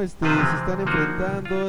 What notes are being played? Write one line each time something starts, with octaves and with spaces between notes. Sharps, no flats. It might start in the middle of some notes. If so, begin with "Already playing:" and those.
C3 D#3 F3 F4 B4 C5
C3 E3 G#3 C4
F3 A#3 D#4 F#4
F4